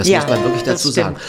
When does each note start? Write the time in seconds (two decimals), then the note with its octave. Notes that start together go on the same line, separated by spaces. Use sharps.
0.20 D5
0.28 D#5
0.36 F4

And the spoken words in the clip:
Das Ja, muss man wirklich dazu sagen.